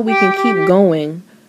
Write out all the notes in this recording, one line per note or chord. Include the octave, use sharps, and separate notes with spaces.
G4 G5
G4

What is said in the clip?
we can keep going